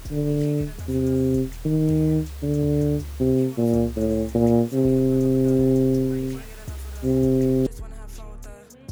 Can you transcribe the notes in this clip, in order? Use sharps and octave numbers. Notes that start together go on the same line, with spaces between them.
D3
C3
D#3
D3
C3
A#2
A2
A#2
C3
C3